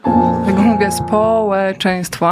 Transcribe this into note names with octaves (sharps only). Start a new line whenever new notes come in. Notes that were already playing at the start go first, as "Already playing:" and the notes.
F2 A#2 A#3 G#5 A5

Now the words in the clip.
Jak mówię, społeczeństwo,